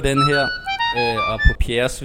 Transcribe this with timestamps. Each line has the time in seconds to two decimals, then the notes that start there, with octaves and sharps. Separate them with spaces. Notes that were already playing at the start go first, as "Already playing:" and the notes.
0.16 E6
0.31 F#6
0.65 G5
0.78 A#5
0.95 G#5
1.15 D6
1.38 A6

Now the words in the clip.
den her øh, og på Pierres